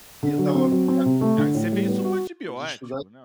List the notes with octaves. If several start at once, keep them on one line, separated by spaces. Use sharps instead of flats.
D3
F#3
C4
F#3
C4
C3
A3
D3
A2
G3
B3
F#4